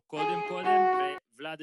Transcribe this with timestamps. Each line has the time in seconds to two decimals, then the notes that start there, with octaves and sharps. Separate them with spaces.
0.17 G#4
0.63 F#4